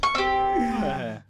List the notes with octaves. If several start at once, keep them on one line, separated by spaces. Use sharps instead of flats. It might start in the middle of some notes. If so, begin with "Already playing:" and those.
C#6
C4 G4 E6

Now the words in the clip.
É.